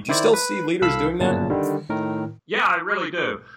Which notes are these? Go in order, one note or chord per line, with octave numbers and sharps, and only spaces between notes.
D#3 E4 C5 D5
B4
C2 A4 F5 B5 E6 B6
G1 F#2 A#2 C#3 A5
D3 D#3 G3
A2 D#3 A#4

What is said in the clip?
Do you still see leaders doing that? Yeah, I really do.